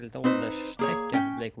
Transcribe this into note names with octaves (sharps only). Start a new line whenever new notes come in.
C4 D#4 B4 C5
A#3 G#4 C#5
C#4 G5